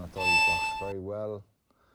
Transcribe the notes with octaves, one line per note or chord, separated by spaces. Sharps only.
A5 E7